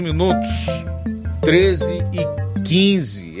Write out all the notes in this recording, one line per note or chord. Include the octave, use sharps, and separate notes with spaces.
E2
A3 D5 F5
E2
E3 C5 E5
E2
A3
E2
E3 A4 C5
E2
G3 A4 C5
G2
D3 A#4 D5
G2
G3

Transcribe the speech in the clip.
minutos. 13 e 15